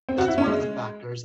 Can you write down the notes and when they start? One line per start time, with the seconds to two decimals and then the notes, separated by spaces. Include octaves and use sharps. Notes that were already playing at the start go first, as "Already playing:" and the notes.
0.09 C4
0.18 F#4
0.28 E4
0.38 C#4
0.47 G#3